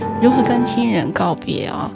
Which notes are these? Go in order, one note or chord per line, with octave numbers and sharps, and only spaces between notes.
F1 A5
G#5
F2 C#3 E3 A3 G5
G5